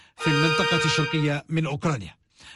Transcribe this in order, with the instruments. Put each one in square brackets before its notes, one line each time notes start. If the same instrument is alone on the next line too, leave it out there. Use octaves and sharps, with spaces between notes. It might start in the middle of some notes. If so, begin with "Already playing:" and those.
[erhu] A#4 [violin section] D#6 G6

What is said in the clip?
في المنطقة الشرقية من أوكرانيا.